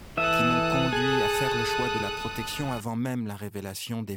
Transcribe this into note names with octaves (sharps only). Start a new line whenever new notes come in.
E3 A4 E5 D#6 F#6
G#4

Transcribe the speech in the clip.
qui m'ont conduit à faire le choix de la protection avant même la révélation des